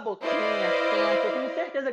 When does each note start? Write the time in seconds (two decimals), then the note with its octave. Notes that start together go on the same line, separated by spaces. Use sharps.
0.21 E4 B4 C5 D5 D#5 F5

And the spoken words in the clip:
boquinha, senta. Eu tenho certeza